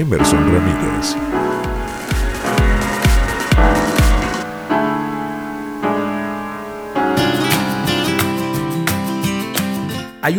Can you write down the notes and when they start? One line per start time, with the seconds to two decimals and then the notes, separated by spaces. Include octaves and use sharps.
0.19 F#2 D3 G#3 D4
1.31 B2 F#3 A3 E4 G#4
2.44 C#2 B2 G#3
3.57 G#2 E3 A3 D4
4.70 D3 A3 E4 G#4
5.82 A2 G#3 D4 G#4
6.95 G#2 F#3 C#4 G#4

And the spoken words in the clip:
Emerson Ramírez. Hay